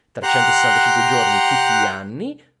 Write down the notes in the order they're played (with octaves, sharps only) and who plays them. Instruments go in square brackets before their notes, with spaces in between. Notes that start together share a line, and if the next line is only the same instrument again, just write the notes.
[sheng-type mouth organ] G4 F#5 A#5 C6 F#6